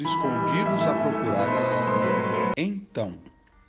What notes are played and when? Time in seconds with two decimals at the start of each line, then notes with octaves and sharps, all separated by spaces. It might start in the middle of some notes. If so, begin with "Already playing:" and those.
0.05 E3 B5
0.20 G3 D#4
0.35 E3
0.51 G3 D#4
0.65 A2 E5
0.80 E3 A3 E5
0.96 A2
1.10 E3 A3
1.25 B2
1.39 A3 D#4 B4
1.48 C5
1.57 B2 D#5
1.72 A3 D#4 B4
1.87 A2 C5
2.02 F#3 A3 B4
2.17 A2
2.32 F#3 A3